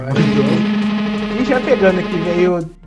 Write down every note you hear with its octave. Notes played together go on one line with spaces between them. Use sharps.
G#3 A3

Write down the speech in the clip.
É maravilhoso. E já pegando aqui, veio